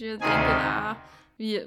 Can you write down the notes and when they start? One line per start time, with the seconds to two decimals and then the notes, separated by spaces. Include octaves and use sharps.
0.21 D2 C3 D#3 G#4 G#5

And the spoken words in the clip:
mir denke, ah, wie,